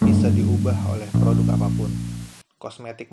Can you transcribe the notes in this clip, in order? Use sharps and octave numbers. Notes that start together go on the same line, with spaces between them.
F#1 G2 A3
A#1